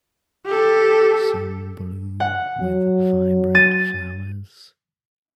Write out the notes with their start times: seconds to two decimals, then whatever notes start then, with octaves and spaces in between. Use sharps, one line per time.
0.45 G4 A4
2.20 F#5
2.59 F#3
3.55 A6 D#7